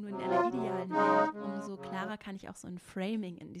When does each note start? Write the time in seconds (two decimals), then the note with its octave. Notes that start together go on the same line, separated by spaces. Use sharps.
0.07 C3 F#3
0.29 F4
0.49 C3 F#3
0.91 C#3 G#3 D#4
1.33 C#3 G#3
1.75 C#3 F#3